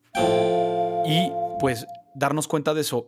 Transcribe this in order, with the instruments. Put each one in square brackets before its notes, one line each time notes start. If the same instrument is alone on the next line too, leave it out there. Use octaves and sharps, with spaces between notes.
[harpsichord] A2 F3 G5 [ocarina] F5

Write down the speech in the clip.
Y pues darnos cuenta de eso.